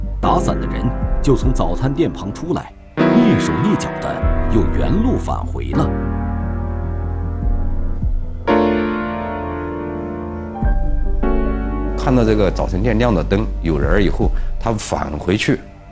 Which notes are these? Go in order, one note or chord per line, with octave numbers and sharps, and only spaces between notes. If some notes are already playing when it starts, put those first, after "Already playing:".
C3 E3 G#3 C4 F4
D#3 F#3 B3 E4
A#2 G3 A#3 C#4
A3 D4 F4 A#4 C#5
A3 C#4 F#4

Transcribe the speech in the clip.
打伞的人就从早餐店旁出来，蹑手蹑脚的又原路返回了。看到这个早餐店亮的灯，有人以后，他返回去，